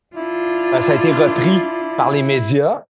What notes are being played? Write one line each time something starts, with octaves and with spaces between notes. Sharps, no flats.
D4 E4 F4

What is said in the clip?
euh, ça a été repris par les médias.